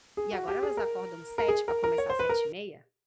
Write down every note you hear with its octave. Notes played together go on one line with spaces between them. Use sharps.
G#4
F#4
G4
G#4
A#4
A#4
G#4
A#4
A#4
C#5
C5
B4
A#4